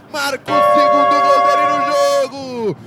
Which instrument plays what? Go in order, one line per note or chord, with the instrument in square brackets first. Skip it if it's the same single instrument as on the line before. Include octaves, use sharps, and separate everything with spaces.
[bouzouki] G3 [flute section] C#5 F5 C#6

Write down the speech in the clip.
Marca o segundo gol dele no jogo.